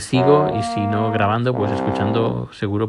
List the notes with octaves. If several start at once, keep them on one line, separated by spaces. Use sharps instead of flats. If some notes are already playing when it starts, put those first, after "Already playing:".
F#2
A#3
C2